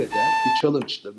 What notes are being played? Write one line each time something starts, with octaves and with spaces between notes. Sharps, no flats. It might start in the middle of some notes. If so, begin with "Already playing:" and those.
A5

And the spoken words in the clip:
eder. Bir challenge'dır,